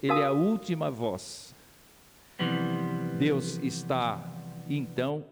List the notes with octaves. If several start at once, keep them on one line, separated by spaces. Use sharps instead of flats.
F#4 A#4 F5 A5 D#6
C3 E3 F3 G3 B3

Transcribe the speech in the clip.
ele é a última voz. Deus está então